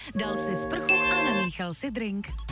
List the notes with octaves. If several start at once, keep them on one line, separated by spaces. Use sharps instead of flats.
D#2 C#5
C5 A5 C6 E7